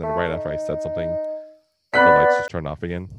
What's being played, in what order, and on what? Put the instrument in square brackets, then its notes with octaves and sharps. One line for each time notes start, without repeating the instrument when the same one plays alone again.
[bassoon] A3
D#4
[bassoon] B3 [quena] D5 [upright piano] B5 F#6 B6